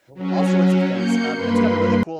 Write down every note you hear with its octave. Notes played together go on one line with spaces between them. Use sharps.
F#3 C#4
A#3 G6 C#7
G2 A#3 B4 B5 C6